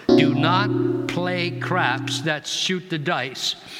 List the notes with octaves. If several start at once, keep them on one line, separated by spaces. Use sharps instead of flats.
B2 C#4 D#4 F4 F#4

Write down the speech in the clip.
Do not play craps that shoot the dice